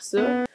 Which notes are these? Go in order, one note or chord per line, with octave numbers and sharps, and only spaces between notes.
B3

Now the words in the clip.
ça.